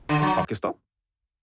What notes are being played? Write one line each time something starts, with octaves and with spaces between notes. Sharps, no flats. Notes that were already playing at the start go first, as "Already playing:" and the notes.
D3
F#3